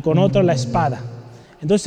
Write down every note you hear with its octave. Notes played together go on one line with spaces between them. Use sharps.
C#3
C3
A#2
C3
A#2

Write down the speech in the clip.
con otra la espada. Entonces,